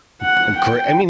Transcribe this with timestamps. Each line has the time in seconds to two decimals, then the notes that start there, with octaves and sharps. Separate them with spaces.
0.22 F#5
0.56 G5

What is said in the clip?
gra- I mean,